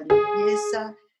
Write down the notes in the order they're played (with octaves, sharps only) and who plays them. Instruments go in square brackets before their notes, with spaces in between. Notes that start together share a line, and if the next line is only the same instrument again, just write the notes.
[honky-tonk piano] G#4